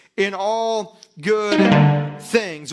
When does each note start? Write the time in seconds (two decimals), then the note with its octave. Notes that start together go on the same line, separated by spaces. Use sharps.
1.52 D#4
1.58 G3
1.65 A#3
1.72 D3